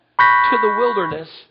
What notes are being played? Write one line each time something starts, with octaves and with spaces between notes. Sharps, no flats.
B5 C#6 F#6 G6 A#6 B6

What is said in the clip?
to the wilderness